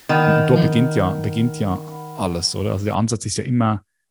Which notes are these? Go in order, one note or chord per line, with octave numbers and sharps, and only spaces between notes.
D#3 F#5 B5